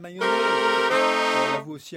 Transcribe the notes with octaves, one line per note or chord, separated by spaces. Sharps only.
A3 C4 G4 A#4
A3 C4 D#4